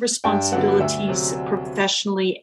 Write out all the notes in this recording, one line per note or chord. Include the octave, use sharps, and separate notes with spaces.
G2 G5
D3 F#3 B3 F#5
D2 E5
C3 F#3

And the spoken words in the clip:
responsibilities professionally